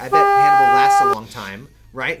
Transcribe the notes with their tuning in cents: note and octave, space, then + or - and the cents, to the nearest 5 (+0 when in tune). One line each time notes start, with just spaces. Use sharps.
G4 +40